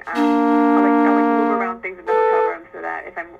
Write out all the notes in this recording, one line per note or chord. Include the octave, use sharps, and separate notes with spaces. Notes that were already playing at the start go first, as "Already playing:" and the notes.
A#3 D4
A4 B4